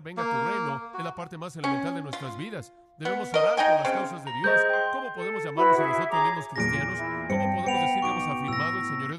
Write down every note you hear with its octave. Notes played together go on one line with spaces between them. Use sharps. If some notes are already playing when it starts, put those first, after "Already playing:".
A#3
F#4
C#4
F4
B3
A#4 D#5
D#4 D#5 G5 G#5
C#3 C4
A#5
G#4 C5 D#5 G6
G5 C6
A4
E4 F#4 B4 B5
E4 F#4 G#4 E5
G#4 C#5 A#5 D6
E2 A#2 G#4 A#6 D7
E4
G2 C4 G5 C#7
B3 C#7 D7 F7
B1 D#4 C#6 D6 D7
A2 E6 A#6